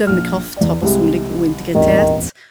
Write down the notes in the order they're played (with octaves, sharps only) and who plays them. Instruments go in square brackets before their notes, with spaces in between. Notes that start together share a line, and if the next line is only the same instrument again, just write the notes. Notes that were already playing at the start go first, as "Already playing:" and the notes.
[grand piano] A#1 F6
E2 D5
C2 C3 G#3
[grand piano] D#1 G#1 E2 [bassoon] D#3